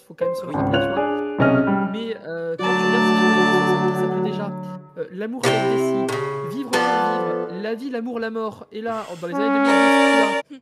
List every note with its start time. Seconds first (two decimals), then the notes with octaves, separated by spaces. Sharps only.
0.21 C5
0.54 G#1 C#2
0.73 F4 C#5 F#6 F7
0.96 D4 G#4 D5
1.39 B1 C3 C#4 G#4 D#5 F6
1.67 G3
2.59 D3 F#3 A3 F#4 D5 A5
5.43 C3 E4 A4 G5
6.09 A2 C#3
6.73 F3 B3 A4 D5
9.33 C#4
9.65 A#4 D5